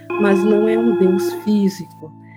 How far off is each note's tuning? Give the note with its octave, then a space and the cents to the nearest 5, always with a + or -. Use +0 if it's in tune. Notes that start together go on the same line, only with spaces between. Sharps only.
F4 +0 G#5 +20